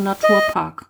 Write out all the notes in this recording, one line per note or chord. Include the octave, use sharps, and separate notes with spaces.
D#5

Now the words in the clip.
Naturpark,